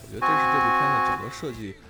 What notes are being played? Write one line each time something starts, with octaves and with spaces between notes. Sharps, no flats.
C4 F#4 G#5